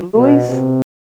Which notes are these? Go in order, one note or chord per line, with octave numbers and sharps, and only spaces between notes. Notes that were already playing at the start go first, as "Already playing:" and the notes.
B2
C3